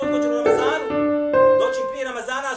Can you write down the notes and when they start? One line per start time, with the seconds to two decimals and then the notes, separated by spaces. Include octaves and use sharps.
0.02 D4
0.46 A4
0.90 D4
1.33 C5